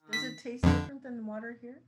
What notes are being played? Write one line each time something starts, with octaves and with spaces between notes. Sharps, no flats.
B6
F2 D3